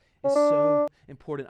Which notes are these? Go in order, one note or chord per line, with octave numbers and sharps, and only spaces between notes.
C#4
D4